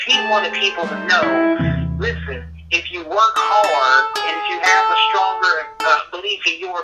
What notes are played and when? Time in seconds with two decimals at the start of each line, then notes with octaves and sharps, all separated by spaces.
0.11 A3 G4 G#4 A5
0.51 C5
0.83 G3 A3 D#4
1.23 G#3 E4
1.59 D#2 C3 E3 C4
3.36 A4
3.64 A4
4.16 G#4
4.66 A4
5.80 A4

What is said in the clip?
He wanted people to know, listen, if you work hard and if you have a stronger uh, belief in your